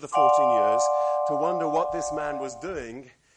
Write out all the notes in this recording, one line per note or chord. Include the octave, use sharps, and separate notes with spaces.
D5 F5 F#5 G#5 C6 D6